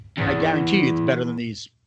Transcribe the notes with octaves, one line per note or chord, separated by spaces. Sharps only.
E2